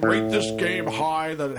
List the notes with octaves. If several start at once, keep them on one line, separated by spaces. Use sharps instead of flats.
A2